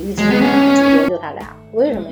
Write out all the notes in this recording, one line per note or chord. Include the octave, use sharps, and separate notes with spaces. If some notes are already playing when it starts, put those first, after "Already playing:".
G#3
B3
C#4